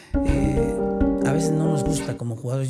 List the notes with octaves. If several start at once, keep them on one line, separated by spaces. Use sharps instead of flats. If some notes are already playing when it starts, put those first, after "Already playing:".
C#4 D4
D#4
G3
D#4
A#3 C#4
G3
C4 C#4
G3
A#3
G3
A#3 C#4